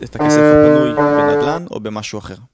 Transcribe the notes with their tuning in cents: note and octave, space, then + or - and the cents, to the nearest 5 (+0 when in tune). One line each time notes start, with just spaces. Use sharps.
D3 +40
D3 -15